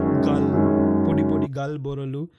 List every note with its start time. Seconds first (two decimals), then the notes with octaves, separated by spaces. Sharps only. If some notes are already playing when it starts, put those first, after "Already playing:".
Already playing: F#2 D#3 G#3 C#4
0.53 F#2 D#3 G#3 C#4